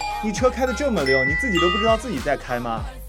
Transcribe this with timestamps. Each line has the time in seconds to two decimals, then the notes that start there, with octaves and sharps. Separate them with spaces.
0.01 G#5
0.67 F6
1.06 B6
1.55 D6 D#6 F7